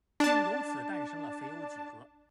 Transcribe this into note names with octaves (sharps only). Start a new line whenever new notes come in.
D4 A5